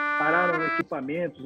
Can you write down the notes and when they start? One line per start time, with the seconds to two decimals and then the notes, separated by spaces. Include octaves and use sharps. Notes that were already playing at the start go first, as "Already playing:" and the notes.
Already playing: D4
0.52 F4
0.58 E4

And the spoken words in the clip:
pararam equipamentos.